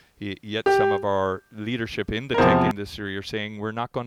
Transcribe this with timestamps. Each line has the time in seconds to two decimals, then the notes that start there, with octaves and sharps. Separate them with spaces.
0.66 G4
2.34 A#4
2.38 E2 C3 F3 C5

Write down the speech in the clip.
Y- yet some of our leadership in the tech industry are saying we're not going